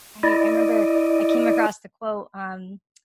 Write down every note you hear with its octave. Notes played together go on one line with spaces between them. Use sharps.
E4 D5 D#5